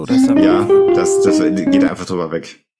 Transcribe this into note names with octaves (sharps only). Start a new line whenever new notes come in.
C4
C#4
D#4
F4
G4
F4
D#4
C#4